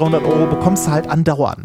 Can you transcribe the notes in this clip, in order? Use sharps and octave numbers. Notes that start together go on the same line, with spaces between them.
G3
B2
D3
E3
B3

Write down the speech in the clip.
300 Euro bekommst du halt andauernd.